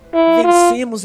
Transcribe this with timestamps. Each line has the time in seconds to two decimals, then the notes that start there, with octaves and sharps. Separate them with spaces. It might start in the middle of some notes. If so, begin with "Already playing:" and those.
0.14 E4
0.44 F4